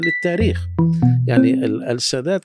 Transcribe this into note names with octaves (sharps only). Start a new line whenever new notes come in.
B6
F2
E3
B2
C4